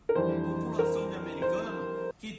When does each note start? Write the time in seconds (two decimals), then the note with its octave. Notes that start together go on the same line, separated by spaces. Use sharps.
0.09 A#4
0.15 F2 E3 G3 D4 C5
0.79 A#4
1.42 C5